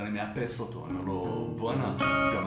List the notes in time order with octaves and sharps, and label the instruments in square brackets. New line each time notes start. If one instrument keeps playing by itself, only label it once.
[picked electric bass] G1 C#4
C#2 A#2 D#3
G2 C#3
[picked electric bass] G1 C2 [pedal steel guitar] C#4 D#5 F6 [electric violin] C#6